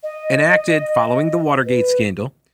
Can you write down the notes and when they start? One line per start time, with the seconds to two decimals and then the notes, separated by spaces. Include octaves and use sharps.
0.03 D#5
1.66 B4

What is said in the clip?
enacted following the Watergate scandal,